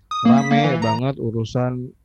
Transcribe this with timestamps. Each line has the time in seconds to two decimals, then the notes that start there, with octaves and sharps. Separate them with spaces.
0.11 D#6
0.25 A#3
0.38 B6
0.51 A#3
0.64 E3
0.82 A#5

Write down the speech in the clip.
rame banget urusan.